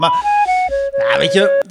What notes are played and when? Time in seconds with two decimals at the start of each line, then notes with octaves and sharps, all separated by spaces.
0.01 B5
0.23 G#5
0.47 F#5
0.70 C#5
0.93 C#5
1.39 C#5